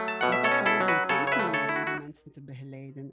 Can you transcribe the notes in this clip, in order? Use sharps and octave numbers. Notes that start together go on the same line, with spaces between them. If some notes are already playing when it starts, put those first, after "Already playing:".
Already playing: F#3 A3
A5
B2 F#5
E5
A4 C#5
C#4
E4 A4
F#3
F#4 B4
C#3 A4 C#5
C#5
B4 E5
A3
A4 C#5
E4
F#4
F#4